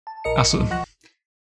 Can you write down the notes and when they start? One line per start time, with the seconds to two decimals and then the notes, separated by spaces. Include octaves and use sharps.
0.07 A5
0.24 A#1 A#4 D#5 C#7
0.55 C#2 F#3
0.71 F3 F#5 C#6 F#6 A#6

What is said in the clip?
Alltså,